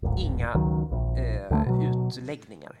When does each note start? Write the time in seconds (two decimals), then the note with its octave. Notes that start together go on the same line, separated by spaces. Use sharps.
0.03 D1 G#1
0.55 C#2 D#3 F#3
0.92 A#1
1.51 D2 D3 G#3 A3
1.66 B2 F#3